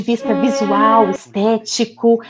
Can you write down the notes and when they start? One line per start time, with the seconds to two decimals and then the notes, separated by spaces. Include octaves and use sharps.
0.21 C#4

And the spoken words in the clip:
vista visual, estético,